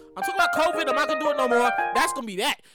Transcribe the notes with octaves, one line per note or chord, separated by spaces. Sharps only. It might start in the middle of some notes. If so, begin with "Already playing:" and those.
Already playing: D#4 G4 A#4
G5
F5
D#5
D#4 G#4 C5 D#5
D#5
D#5
D5
D#5
F5
G5
F4 A#4 G#5
C6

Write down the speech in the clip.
I'm talking about COVID. I'm not gonna do it no more. That's gonna be that.